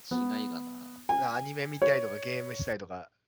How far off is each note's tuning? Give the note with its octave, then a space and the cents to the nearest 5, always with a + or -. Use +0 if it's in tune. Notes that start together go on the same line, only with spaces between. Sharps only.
B3 +5
G#5 -30
C#5 +10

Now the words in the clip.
じの違いがな。アニメ見たりとかゲームしたりとか、